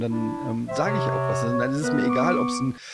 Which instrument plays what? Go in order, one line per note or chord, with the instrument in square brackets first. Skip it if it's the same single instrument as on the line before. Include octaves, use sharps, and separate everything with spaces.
[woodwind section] D4 E4
[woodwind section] D#3 E5 [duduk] C5
[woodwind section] C3 [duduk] C#5
[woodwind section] C3 A#4 B4 [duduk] B3
[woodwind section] C#6 D6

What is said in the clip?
dann ähm, sage ich auch was. Und dann ist es mir egal, ob es ein,